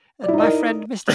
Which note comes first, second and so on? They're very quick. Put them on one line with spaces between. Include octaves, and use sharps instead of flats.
D5 E4 D#4 D#5 A#4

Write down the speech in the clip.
and my friend Mr.